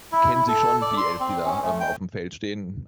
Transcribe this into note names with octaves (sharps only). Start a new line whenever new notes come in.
E4
E4
A4
D5
C6
C4
C#4
A3
G5